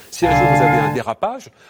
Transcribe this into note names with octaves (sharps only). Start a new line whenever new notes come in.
C2 D3 F5 G#5 A5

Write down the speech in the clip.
Si un jour vous avez un dérapage,